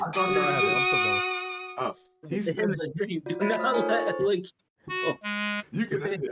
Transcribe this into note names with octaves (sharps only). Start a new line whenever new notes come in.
F#4 D#6
F4 F#4 D5
C#5 D#5 E5 B5 A6 B6
A3 C5 D#6 F6
D#4 F4 A4 A#4 C#5 G#5
C#6 A6
C5
F#4
G#3